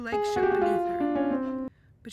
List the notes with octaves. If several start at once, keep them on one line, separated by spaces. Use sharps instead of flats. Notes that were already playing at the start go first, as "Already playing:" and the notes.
G#4
F#4
G4
F#4
F4
D4
C#4
C4